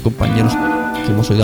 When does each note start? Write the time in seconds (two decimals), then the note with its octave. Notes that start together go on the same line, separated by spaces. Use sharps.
0.18 A#3
0.29 B3
0.40 D#4
0.51 D4
0.61 B4